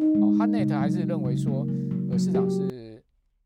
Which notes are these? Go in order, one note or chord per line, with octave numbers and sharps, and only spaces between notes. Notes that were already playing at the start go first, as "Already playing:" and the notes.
Already playing: D#4
G#3
G#3
C#3
F#3
C#3
C#3
A#3
F#3
F#3
F#3
G4